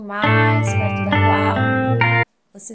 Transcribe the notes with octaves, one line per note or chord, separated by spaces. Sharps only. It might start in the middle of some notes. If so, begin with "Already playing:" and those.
A2 D4 A4
G2 G3
G2 D4 A4
A2 C4
A#2
F4 A#4